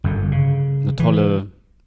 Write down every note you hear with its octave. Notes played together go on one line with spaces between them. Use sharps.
G1 F#2 D3
C#3
E3